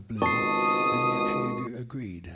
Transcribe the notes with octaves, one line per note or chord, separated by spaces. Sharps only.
G#1 C#2 B2 A5 C#6 D#6 C7